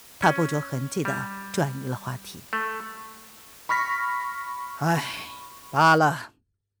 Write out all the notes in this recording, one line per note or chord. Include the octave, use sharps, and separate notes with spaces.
C#4
G3
A3
B5 C#6 F6 A#6 B6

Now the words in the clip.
他不着痕迹的转移了话题。唉，罢了。